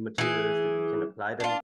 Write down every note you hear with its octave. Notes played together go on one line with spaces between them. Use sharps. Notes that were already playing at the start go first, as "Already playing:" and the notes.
E3 G#4
D4 F4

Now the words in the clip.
materials that you can apply them